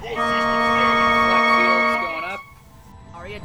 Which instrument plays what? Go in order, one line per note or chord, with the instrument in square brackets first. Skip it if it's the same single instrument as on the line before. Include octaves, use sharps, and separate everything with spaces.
[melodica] A#3 D#5 [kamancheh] C#6